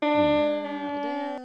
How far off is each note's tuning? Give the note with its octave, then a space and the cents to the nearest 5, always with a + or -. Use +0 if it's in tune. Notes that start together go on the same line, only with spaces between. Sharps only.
D4 +20
D4 -35